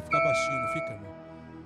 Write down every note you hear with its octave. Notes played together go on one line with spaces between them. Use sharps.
E5 E6 C#7 D7